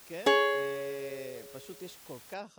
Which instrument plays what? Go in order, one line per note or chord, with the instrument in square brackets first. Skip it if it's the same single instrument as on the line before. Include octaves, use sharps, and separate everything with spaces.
[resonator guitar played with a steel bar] G#4 C#5